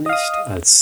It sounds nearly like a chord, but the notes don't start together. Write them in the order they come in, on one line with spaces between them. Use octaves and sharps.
D#5 F5 D#6